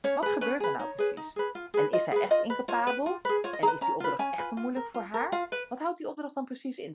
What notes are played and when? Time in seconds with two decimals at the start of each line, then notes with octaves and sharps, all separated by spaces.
0.04 C#4 C#5
0.23 G#4 B4
0.41 C#4 B4
0.60 G#4 B4
0.79 D#4 C#5
0.98 G#4 B4
1.17 D#4
1.36 G#4 B4
1.55 F4
1.74 G#4 B4
1.93 F4 D#5
2.11 G#4 B4
2.31 F4 D#5
2.50 B4
2.68 F4 C#5
2.87 B4
3.06 F4
3.25 G#4 B4
3.44 F4 C#5
3.53 D#5
3.63 G#4 A#5
3.67 B4
3.81 C#4 A#5
4.00 F4 B4
4.19 C#4 G#5
4.38 F4 B4
4.57 F4
4.76 A#4
4.94 F4
5.14 A#4
5.32 F4 F5
5.52 B4